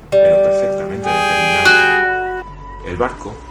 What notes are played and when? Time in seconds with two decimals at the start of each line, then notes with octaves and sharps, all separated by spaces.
0.12 G3
1.05 G#4 G5
1.65 F#4